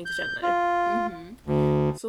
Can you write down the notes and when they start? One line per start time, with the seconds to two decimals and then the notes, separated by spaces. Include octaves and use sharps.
0.05 G6
0.43 F4
1.46 D2